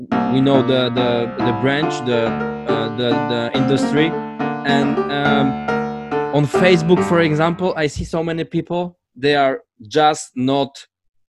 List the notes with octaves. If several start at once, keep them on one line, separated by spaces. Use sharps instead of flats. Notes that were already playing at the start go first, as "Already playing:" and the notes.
C2 A#3
A#2 A#3
C2 C4
C2 E4
D3 F4
A4
D2
A#4
D3 G4
D3 D4
D2 C4
C4
A#3
D3
A3
D3 A#3
A#3
D2
G4
D2 A4
D2 A#4
D3 A4
D2 G4
G2 G4